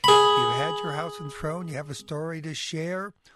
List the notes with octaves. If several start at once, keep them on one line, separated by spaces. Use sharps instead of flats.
G#4 B5